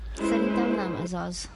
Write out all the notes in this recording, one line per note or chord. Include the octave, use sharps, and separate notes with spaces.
G#3 C#4 E4 B4 C5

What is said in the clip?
Szerintem nem ez az.